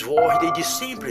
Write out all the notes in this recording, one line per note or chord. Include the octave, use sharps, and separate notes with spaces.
F5
D6
D6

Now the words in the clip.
vós, desde sempre